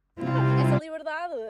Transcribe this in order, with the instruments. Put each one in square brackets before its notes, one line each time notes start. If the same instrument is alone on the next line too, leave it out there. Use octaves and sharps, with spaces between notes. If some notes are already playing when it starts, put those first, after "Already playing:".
[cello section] C3 G3 C4 E4 F4